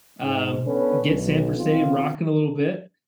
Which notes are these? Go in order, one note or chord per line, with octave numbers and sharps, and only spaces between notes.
G#2
B3 C#4 D4 A4 B4
B1
B2 D#3 C4 F4